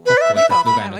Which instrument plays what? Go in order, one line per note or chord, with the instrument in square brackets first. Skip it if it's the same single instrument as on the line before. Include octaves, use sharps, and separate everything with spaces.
[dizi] B4
D5
E5
E5
B5
B5